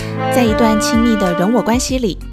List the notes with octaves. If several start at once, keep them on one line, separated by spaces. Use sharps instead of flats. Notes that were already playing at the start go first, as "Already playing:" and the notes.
Already playing: A2 E3
C4
D4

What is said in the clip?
在一段亲密的人我关系里，